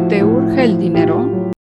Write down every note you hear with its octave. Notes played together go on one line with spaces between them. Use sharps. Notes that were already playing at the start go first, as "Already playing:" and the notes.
Already playing: A2 F3 E4 F#4
A2
F3
A2 F4 G4
F#3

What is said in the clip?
te urge el dinero,